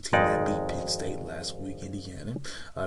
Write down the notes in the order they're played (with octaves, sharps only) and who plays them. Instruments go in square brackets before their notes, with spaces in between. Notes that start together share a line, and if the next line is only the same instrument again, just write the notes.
[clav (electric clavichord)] G#1 F2 G#3 D#4 D5